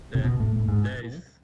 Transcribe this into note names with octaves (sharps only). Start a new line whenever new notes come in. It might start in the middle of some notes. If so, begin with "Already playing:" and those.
C3
B2
A2
A2
G#2